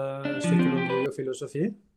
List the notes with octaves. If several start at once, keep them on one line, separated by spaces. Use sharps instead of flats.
D4
F3
C4
G4
B4